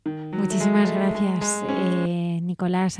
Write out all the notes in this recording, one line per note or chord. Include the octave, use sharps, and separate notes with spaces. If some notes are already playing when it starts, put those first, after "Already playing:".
D#3
F#3
A3
G#3
G#3
A3
G#3
G#3
C#4